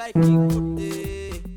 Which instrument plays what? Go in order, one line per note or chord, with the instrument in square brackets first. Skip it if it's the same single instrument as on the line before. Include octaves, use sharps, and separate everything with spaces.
[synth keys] E3